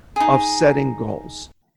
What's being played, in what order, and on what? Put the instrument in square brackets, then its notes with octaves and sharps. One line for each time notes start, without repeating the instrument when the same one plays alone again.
[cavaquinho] D#4 G#4